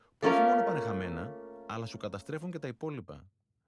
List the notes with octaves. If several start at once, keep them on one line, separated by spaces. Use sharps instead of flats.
A3 A#3 C#4 F4 A#4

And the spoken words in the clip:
που όχι μόνο πάνε χαμένα, αλλά σου καταστρέφουν και τα υπόλοιπα.